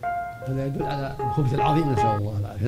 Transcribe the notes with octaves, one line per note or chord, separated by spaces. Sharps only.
F5
C5
G#4
G#4
G#4
G#4